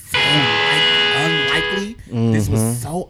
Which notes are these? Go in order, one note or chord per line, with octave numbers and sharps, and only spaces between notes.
G#4 B4